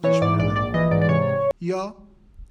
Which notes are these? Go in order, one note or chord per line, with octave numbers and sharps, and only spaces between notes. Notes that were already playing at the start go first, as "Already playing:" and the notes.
E3 C#5
G#2 D5
A#1 D5
A#1 D5
E3 D#5
G#2 D5
D5
C3 C#5